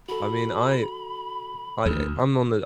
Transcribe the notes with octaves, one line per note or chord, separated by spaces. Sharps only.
F#4 A4 B5
D2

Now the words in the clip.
I mean, I, I, I'm on the.